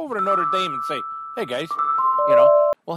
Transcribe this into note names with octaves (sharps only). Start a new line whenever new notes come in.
E6
D6
E6
D6
E6
C6
D5
D5
E5